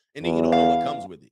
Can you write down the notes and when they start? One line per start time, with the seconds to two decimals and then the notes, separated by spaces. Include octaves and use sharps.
0.23 E2
0.52 F5